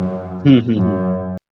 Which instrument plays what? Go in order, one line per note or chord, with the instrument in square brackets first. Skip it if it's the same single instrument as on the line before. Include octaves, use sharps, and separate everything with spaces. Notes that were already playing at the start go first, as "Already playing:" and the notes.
Already playing: [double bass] F#2
F#2